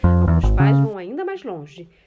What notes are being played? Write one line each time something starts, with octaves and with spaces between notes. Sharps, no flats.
F2
E2
G#1
C#3